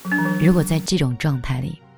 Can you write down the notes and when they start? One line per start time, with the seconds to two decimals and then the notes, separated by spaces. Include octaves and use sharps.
0.05 F#3
0.12 D4
0.18 E3
0.25 F#3